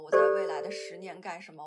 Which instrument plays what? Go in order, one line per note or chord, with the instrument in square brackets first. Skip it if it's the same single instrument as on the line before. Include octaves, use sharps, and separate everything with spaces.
[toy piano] G4 A4 C5 D5